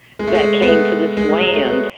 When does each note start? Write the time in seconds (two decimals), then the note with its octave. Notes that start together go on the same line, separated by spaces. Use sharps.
0.19 G#3
0.27 A3
0.35 G#3
0.62 B3
0.68 A3
1.17 G#3
1.29 G#3
1.41 F#3
1.53 A3
1.66 B3